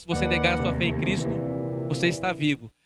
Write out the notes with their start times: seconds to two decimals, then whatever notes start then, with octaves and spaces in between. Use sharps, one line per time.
0.12 D#2 B4 D5 F#5
0.59 C3
1.17 A#2 E3